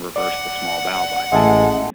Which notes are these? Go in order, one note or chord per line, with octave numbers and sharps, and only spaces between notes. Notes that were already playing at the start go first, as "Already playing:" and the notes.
D5 F#5
A1 G#3 E5 A5